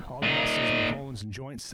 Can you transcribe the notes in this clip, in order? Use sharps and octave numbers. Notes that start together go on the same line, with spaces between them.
A#2 D#4